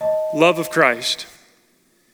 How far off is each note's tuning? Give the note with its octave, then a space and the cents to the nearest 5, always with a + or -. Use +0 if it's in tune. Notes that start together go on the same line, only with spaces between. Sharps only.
D#5 +5 A5 +0